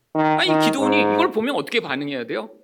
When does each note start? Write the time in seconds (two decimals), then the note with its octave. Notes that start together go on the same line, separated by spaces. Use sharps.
0.15 D#3
0.47 D#3
0.78 G#2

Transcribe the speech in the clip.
아니 기도원이 이걸 보면 어떻게 반응해야 돼요?